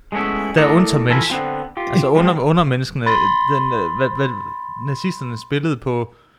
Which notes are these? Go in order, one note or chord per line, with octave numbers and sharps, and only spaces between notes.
G#3 A3 B3 C#4 E4
A3 E4 A#4 D5 D#5 F#5
E3 F4 A4 A#4 G#5 B5
D3 B3 C4 F4
F4 G4
F3 G#3 C4 F4
B5 C6 A6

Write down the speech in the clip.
der Untermensch, altså under, undermenneskene, den, øh, hvad, hvad nazisterne spillede på,